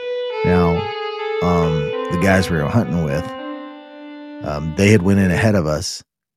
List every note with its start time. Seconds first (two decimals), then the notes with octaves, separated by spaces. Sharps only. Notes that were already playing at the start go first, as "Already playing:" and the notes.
Already playing: B4
0.31 A4
0.76 G#4
1.19 A4
1.63 B4
1.92 C4
2.21 B3
2.50 B3
2.80 B3
3.09 C4
3.38 D4
5.13 A4